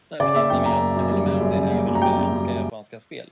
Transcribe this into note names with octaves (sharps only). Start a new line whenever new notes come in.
C#3 D5
A#3 E5
F#2 G5
A#3 A#5
F#2
F#2
G3
C#3
F#2
C#3
A#3
F#2
A#5
G3 G5
F#2
F#2